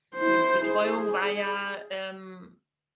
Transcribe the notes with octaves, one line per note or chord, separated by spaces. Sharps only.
E4 C5
G#4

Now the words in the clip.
Die Betreuung war ja ähm,